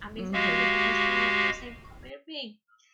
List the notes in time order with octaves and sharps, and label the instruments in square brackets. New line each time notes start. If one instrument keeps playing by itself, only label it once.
[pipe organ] G#3 F#4 G4 F5